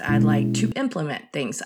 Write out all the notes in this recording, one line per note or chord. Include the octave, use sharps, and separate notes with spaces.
B2 G#3 C#4 E4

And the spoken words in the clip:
I like to implement things.